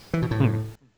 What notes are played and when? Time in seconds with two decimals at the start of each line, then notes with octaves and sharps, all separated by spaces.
0.14 E3
0.22 B2
0.31 A2